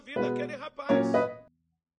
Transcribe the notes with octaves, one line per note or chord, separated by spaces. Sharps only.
B2 G#3 B3 B4
A#2 F#3 C#4 A#4 C#5
B4 D#5